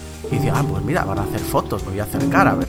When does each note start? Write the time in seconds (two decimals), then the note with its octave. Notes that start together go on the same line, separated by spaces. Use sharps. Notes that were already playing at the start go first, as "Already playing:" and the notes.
0.24 A4
0.30 E1 D2 D3 G4
1.11 E4
1.22 F#4
2.13 F#1 E2 B2 C#4
2.25 C#4
2.36 B3
2.48 C#4